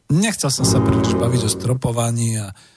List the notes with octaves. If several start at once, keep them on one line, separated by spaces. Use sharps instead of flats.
A1 F#2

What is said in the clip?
Nechcel som sa príliš baviť o stropovaní a